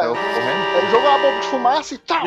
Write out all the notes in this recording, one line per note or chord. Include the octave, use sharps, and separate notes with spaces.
F#3 E4 G4 G#4 D5 A#5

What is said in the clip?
É, aí eu fui correndo. É, jogou uma bomba de fumaça e tchau.